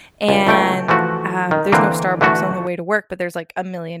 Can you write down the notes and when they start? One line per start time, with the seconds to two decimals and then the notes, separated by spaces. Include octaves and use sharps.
0.29 C#2
0.47 C#2 A3 G5
0.88 E3 F3 A3 F#4
1.51 D#3
1.72 D3 E3 A#3 C4
2.21 D3 E3 A3 F#4